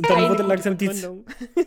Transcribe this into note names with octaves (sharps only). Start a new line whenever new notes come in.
A#4
B4
E5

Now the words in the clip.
Und dann keine wurde gute langsam die Begründung.